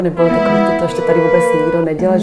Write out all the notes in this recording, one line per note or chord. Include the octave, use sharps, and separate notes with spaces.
B3 E4
A#3 B4